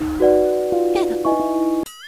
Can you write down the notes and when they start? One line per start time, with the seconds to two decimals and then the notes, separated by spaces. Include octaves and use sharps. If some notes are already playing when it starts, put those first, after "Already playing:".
Already playing: D#4
0.20 F#4 B4 D5 F#5
0.72 F4
0.95 F4
1.25 E4 B4 D#5 G#5 C#6
1.32 D#4
1.40 E4